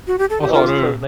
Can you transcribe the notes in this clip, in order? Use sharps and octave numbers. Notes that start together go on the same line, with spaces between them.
F#4
G4
A4
G4
F4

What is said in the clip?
Vad sa du? Oj.